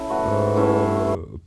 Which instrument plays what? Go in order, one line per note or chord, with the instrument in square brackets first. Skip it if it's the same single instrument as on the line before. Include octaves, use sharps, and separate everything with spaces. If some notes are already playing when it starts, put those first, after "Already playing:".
Already playing: [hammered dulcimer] C#4 E4 A4
F#3 A3 F#4 B4
A2 E3 C#4 E4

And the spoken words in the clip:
euh,